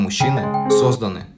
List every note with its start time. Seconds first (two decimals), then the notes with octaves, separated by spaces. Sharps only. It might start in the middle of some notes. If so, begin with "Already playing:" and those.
0.20 C#3 G5
0.37 D#5
0.43 G#3
0.54 G5
0.65 C4 G#4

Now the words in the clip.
мужчины, созданы